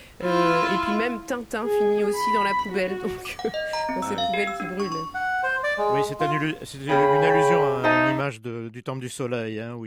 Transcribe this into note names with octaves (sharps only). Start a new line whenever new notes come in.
E4 F4
G#4
B5
F#4
D6
F#5
D#5
A#5
C4
E6
F5
G4
E6
D4
C#6
C#6
F#5
C5
D5
G#3
F4
C#3 C#4 G#4 G5 B5
D#4 C5 E5 A5